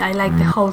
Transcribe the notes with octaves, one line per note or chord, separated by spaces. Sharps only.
E2